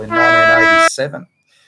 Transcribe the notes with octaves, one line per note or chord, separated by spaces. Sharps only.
E4
E4